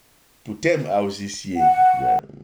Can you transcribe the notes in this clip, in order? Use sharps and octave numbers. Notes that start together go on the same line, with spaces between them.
F#5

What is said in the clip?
Putem auzi ei.